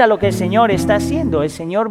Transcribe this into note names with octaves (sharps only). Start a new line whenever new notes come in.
A2 F#3
E1 E3 C4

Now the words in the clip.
a lo que el Señor está haciendo. El Señor